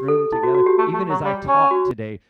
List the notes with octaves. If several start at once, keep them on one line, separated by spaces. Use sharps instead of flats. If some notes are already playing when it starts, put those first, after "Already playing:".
Already playing: G4
A4
E4
F#4
F#4
G4
A3
A3
F#3
G3
C#4
F#4